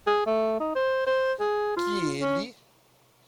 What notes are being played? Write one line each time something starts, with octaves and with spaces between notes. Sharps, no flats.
G#4
A3
D#4
C5
C5
G#4
F4
C#4